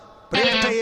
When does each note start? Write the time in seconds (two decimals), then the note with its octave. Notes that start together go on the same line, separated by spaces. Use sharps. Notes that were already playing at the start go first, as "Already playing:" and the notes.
0.35 C4
0.44 A#3
0.54 A3